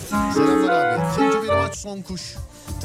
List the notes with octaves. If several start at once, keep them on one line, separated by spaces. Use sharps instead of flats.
G#3 C#4
C#4 D#4 G#4 A4
F4 B4 F5 F#5
E3 F#3
C#4 A4
F#2 C3 D5